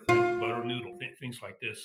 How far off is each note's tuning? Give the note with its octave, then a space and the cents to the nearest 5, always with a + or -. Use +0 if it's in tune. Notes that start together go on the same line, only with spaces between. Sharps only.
F4 +20